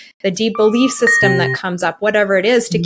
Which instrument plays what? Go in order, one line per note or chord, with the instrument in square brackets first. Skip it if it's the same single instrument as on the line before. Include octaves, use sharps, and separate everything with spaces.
[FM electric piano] D6 D#6
[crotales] A#6
[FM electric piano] C3 G4